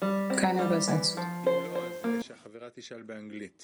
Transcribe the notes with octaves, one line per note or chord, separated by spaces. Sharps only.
G3
C4
G3
E3
F3
C5
C5
A#3